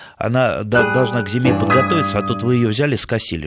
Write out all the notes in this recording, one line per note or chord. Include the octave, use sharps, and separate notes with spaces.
G3 G#4 F#6
G2 E3 D4 G#5
D#6 G#6 B6